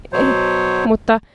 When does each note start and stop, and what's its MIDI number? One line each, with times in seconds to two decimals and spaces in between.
0.13 0.85 47
0.13 0.85 54
0.13 0.85 72
0.13 0.85 73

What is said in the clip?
Mutta,